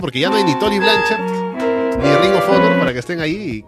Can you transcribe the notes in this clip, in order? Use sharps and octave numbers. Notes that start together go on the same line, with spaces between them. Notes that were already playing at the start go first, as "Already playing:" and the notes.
C4 F#4 A5
G#4 A#4 A5 G#6
F#3 A#4
C4 E4 A#4
F4 G4 B4 C#5 D5 F5
F3 C4 C#4 B4 C#5 B5